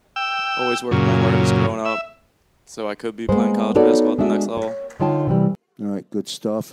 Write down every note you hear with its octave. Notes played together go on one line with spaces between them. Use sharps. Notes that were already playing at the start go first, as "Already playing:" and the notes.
G5 E6
F#2 A#2 C#3
E5
G#3 A#3 B3 C5
B3 D#4 F#4 A4 C#5 D5
G#3 D4 F#4 E5
C#5
D3 D#4 F4 C#5 G5 A5
C3 E3 G3